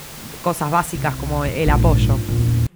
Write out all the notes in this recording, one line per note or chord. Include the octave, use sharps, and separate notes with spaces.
C2
F#2
A#1 G#2
A#1 E2